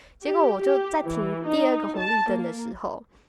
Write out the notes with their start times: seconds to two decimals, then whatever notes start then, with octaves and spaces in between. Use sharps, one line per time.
0.24 G4
0.61 G4
1.04 E3
1.46 D#4
1.98 A5
2.30 A#3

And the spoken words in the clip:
结果我就在停第二个红绿灯的时候，